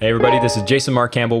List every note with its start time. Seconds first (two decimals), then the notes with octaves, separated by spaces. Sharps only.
0.20 G#4
0.24 G#5
0.27 A#5
0.31 D5